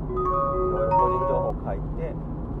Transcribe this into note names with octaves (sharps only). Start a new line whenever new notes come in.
F#4
D#6
C#6
C#5 D#6
F#4
C#5
A#5
F#4 C#6
C#5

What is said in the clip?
いろいろ個人情報を書いて